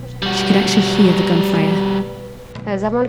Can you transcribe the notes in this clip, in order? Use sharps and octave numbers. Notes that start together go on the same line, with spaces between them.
G3 F#4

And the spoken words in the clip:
she could actually hear the gunfire. زمان